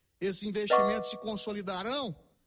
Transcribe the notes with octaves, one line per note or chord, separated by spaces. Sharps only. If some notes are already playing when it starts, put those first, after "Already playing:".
B4 D#5 E5 F#5 C#6 D6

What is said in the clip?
esses investimentos se consolidarão